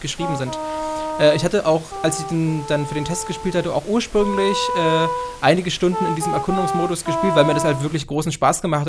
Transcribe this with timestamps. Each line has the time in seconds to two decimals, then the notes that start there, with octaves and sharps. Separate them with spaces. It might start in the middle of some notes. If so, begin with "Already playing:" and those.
0.19 C#4
0.47 D#4
1.91 G4
2.48 A4
4.20 B4
5.93 A4
6.21 G#4
6.49 G4
7.07 E4